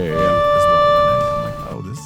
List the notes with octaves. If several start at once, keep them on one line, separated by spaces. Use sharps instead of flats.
D5